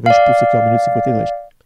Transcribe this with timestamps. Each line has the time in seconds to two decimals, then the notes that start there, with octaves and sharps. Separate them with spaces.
0.06 D5 F5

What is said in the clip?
bem expulso aqui ao minuto 52.